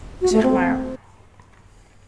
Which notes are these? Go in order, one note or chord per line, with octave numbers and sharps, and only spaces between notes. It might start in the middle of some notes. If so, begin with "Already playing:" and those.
F#4
A3
C4